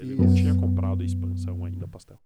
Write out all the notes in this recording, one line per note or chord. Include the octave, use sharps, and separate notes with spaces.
F#2 B3